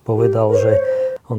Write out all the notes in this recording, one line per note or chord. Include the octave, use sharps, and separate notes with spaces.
G4
A#4
C#5
C5
C#5
C5